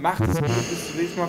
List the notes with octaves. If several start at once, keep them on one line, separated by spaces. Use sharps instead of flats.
A2
F#2
E3
D3
A#2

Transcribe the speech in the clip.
Macht es gut, bis zum nächsten Mal.